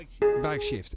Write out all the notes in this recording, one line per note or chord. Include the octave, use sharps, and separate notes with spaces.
G#4